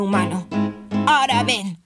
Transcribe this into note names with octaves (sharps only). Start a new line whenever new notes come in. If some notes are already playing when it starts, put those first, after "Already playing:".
G#2 G#3 C4 E4
G#2 G#3 C4 E4
G#2 G#3 C4 E4
G#2 G#3 D4 F4